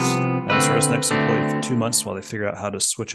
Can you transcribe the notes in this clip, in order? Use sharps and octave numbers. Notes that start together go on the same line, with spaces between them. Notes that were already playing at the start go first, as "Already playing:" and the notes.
Already playing: C2 C3 F3 B3
D2 D3 A3 C4 B4
D2 D3 A3 C4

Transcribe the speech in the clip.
I was a Resonetics employee for two months while they figured out how to switch